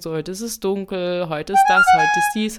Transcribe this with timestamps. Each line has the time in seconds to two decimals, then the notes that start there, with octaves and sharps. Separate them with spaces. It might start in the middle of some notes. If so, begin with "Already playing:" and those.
1.53 G5
1.64 G#5
1.75 F6
1.86 F#5
1.97 G#5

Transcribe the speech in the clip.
so heute ist es dunkel, heute ist das, heute ist dies,